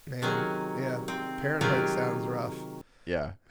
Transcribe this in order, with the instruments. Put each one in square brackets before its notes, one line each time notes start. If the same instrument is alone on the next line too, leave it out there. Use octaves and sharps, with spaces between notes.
[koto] C3 D#3 F#3 G#4
C4
C3 D#3 F#3 F4 G4 G#4